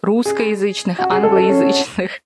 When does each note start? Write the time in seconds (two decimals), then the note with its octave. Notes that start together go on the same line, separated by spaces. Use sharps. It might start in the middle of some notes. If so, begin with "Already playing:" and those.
0.25 G#4
0.99 F#4
1.12 G#4
1.23 A4
1.36 A4
1.49 C#4